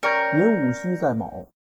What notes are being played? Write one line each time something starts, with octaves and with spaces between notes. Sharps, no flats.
C#4 A#4 D5 G5 A#5 G6 A#6 C#7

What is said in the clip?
寅午戌在卯，